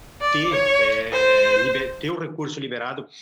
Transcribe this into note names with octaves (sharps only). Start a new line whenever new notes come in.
D5
C#5
C5